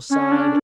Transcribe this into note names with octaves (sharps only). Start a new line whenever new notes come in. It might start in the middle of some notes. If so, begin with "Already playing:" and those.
C#4
D4